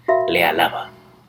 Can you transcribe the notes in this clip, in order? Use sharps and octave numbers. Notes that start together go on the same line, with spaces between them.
F#4 A#4 E5 F5 B5